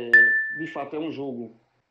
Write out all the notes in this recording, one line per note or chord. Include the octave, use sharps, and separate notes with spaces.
A6